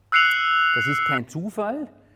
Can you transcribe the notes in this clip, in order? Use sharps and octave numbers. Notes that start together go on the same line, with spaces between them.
E6 F#6 C7 C#7 F7 F#7